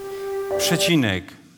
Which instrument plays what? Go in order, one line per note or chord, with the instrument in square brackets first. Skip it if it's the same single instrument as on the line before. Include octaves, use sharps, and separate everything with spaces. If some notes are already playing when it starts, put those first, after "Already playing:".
Already playing: [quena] G4
[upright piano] D5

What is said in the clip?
przecinek,